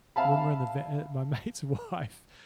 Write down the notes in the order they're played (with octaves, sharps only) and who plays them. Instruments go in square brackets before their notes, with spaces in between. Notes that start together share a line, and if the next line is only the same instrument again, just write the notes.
[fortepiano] E5 F5 A5 B5